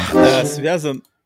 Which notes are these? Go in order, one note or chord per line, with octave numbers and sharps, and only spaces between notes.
F3 C4 D#4 G4
D3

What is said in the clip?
а, связан...